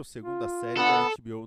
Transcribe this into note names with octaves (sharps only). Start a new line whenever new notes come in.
F4
D3 B3 A4 F#5